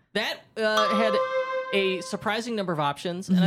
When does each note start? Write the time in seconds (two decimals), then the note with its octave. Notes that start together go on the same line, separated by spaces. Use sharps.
0.77 C5 D6 E6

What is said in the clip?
That uh, had a surprising number of options, and Mm-hmm.